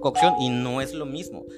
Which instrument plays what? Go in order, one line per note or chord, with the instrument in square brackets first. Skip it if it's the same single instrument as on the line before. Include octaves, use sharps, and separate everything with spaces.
[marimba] F#5 G#5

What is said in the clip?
cocción y no es lo mismo.